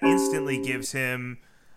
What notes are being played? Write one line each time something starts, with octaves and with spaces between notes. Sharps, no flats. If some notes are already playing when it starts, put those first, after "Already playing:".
C#4 D#4 G4 C5 B5